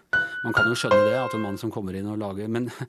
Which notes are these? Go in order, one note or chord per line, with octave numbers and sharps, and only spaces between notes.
F#6
F6
C5